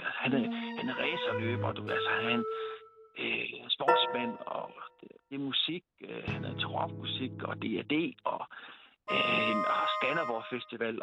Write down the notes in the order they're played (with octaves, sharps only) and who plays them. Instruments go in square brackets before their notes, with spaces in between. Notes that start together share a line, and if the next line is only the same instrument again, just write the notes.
[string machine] A#3
A#5
B4
G#2
[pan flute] A4
[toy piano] B4 D#5 F5 A#5
[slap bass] G#2 C#3 E3
[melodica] D#5 C6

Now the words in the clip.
han, er, han er racerløber, du, altså, han øh, sportsmand, og det, det er musik. Øh, han er til rockmusik, og D&D, og, øh, og Skanderborg Festival,